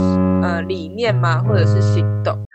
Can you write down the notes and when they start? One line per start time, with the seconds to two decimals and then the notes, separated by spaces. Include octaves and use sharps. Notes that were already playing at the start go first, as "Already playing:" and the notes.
Already playing: F#2
1.04 B2
1.44 G#2